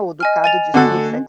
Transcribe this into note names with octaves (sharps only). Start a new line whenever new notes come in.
D#5 G#5 F6
G#5 A6 F7
D3 F#4 A4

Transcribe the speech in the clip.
O ducado de uhum,